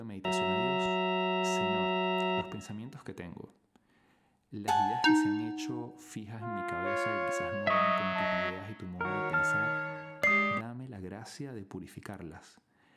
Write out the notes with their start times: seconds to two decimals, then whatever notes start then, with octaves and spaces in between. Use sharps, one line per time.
0.25 F#3 E5 A#5
4.68 F#5 G#5 A5
5.04 D#4
6.43 F4
6.84 C#5
7.67 F#3 D#5 E5 C#6
8.15 D#5 A5
9.01 D#3 F#4 A#4 C#5
9.33 A5 F6
10.23 G#3 G4 D5 D#6 C7